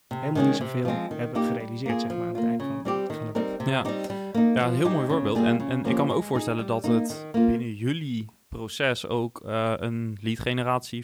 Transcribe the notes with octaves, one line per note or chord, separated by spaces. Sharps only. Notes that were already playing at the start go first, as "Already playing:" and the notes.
C3
D#3 G#3 C#4 G#4
C3
F3 G#3 C4
D#3
A#3 D#4 G4
G3
A#3 F4 G#4
F3
A#3 F4
C#3
G3 C4 G4
D#3
G3 C4 D#4 A#4
C3
G3 C4 D#4 G4
G3
A#3 D#4
F3
G#3 D#4 G4
C#3
G3 A#3 F4 G#4
C#3
F3 A#3 C#4 G4
G#3
D#4 G#4
G3
A#3 D#4
D#3
A#3 F4